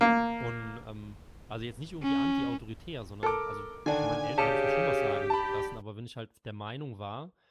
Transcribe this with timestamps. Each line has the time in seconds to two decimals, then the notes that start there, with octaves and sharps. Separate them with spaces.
0.01 A#3
2.02 C#4
3.23 A4 A#4 D6
3.86 D3 D#3 D4 G#5
4.38 C#3 G4 A5
5.30 A5 B5